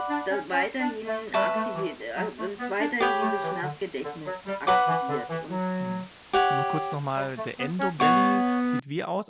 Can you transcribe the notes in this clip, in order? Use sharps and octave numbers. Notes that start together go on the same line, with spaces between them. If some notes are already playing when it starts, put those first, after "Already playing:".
Already playing: D5 F#5 B5
D4
C#4
C#4
D4
A3
G3 B4 E5 A5 C#6
A3
E3
F#3
A3
B3
D4
B3 G4 C#5 G5 B5
A3
E3
D3
D3
F#3
G3
F#3 B4 F#5 B5 D6
E3
D3
E3
F#3
G4 C#5 F#5
G3
A3
B3
C#4
B3 C#5 F#5 C#6